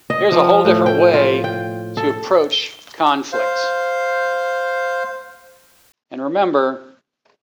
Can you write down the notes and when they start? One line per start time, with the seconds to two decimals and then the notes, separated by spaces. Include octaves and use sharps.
0.10 D#5
0.32 F3
0.65 A2
0.86 G5
1.13 F4
1.44 G5
1.97 A4
3.33 C5 F5